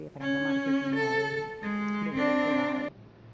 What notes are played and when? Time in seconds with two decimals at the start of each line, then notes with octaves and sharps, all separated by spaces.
0.21 C#4
0.95 A4
1.63 G#3
2.14 C4 D4